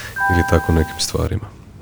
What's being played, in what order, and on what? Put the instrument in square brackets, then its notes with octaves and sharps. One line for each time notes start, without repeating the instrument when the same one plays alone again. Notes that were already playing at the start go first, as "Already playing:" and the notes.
[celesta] G5 B5 G6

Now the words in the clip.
ili tako nekim stvarima.